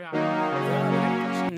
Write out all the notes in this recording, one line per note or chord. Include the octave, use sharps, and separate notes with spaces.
D#3 F#3 A#3 D#4
C#3 F#3 C#4
F#3 A#3 C#4